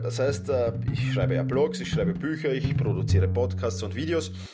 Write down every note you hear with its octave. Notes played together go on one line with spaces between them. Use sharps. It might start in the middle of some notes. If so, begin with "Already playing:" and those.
Already playing: A#2
F#2
F#2
A2
A#2
C#3
C3
C3
F#3
F3
D#3
F3
D#3
C#3
C3
A#2
A2
F#2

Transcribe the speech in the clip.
Das heißt, äh, ich schreibe ja Blogs, ich schreibe Bücher, ich produziere Podcasts und Videos.